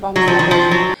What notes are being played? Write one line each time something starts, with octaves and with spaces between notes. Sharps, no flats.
F#3
F3
D#3
F3
F#3